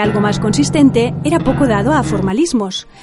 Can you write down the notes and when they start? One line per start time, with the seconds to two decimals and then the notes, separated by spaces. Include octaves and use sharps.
0.04 F#1 E2 B2 E3
1.39 D#3
1.46 C#2 B2 E3
2.03 D#3